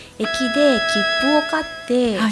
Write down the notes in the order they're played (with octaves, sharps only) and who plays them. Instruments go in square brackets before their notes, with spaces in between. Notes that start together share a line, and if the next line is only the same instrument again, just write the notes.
[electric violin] E5 G#6